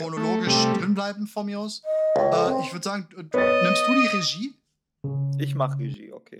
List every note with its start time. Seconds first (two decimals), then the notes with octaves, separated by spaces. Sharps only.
0.17 A3
0.47 C3 G3 A3
1.84 D#5
2.16 C#2
2.31 A4
2.45 C4
3.34 B3 C#5 D#5 A6
5.04 C#3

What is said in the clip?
chronologisch drin bleiben von mir aus. Äh, ich würde sagen, nimmst du die Regie? Ich mache Regie, okay.